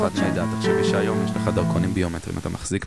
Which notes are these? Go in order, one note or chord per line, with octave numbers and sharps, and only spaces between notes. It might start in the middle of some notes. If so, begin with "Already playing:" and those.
Already playing: F#3
A2 C#4 D#4
A2
F#3 G4 A4
F#3
A2
A2
E3